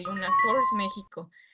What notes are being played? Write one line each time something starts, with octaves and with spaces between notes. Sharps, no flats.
D#6
A#6
C#6
B6
C6